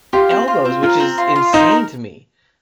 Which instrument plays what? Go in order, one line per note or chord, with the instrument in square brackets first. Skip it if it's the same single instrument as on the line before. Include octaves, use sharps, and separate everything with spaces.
[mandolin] F4 [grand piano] G4
[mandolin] C4
F4
C4
[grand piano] F4 [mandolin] A#4
[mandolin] C4
F4
F4
[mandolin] C4 [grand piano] D#4
[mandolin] A#4